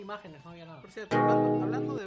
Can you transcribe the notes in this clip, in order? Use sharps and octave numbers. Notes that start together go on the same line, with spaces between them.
B2 D#3 G#3